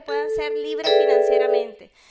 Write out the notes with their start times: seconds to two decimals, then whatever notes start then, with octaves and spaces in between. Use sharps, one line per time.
0.08 A4
0.84 G#4 A4 B4 D5 E5 G5